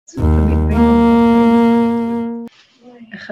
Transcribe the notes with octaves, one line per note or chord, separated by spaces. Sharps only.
D#2
A#3